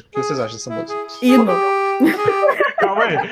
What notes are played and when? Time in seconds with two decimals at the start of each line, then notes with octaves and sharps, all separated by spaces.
0.15 G#4
0.68 E4
0.88 G#4
1.28 G#4
1.48 G4
2.17 G#4
2.29 G4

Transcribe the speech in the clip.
O que vocês acham dessa música? Hino. Calma aí.